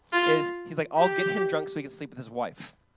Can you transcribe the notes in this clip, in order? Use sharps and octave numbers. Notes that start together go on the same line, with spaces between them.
F4
G4